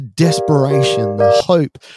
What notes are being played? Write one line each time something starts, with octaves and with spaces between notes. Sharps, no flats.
G4 A#4 D5 F5
G4 A#4 D5 F5
G4 A#4 D5 F5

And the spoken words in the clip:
desperation, the hope